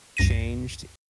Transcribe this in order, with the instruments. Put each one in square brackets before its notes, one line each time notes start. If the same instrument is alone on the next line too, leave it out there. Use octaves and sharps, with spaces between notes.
[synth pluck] C2 F#2 A#6 D#7